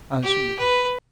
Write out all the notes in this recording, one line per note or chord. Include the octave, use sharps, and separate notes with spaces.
G4
B4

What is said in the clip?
않습니다.